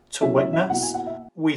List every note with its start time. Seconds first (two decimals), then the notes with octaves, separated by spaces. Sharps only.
0.21 B2 F#3 C#4 E4 E5
0.37 E5
0.53 E5
0.70 B2 A#3 E4 F#5
0.82 G#5
0.94 F#5
1.06 E5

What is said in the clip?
to witness, we